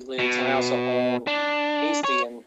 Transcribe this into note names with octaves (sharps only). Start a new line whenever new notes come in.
B2
D4
C#5